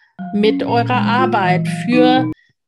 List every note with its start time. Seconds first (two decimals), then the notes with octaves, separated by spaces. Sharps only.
0.19 F#3
0.43 C#4
0.68 A#2
0.93 G#3
1.18 F4
1.43 E3
1.67 F#3
1.92 D#4
2.17 B2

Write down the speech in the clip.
mit eurer mhm. Arbeit für